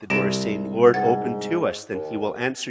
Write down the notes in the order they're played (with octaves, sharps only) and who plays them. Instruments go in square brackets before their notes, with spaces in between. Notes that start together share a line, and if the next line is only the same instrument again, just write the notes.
[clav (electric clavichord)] C2 [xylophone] G4 A#6 D7
[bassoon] G#2 [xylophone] F#5 G#6 A6
[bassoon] D#2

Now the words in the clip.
the door, saying, Lord, open to us, then he will answer